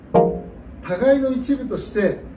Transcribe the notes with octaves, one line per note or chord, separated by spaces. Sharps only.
D#3 F3 F#3 G#3 A#3